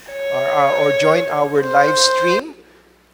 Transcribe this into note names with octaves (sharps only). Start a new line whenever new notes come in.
C#5
C5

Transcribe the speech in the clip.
or, or, or join our live stream